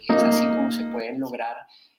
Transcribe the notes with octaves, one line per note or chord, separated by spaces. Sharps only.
A#3 D#4